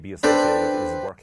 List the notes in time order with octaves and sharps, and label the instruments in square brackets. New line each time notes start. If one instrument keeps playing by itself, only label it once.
[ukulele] D4 A4 D5 [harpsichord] B4 C5 G5